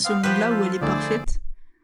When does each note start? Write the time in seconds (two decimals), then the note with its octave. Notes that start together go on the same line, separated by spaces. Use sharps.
0.05 B3 C4 F5
0.23 F3 G4 B4 F#5 G5 C6
0.50 F4 A4
0.82 D3 A3 E4 G#4 C5 D5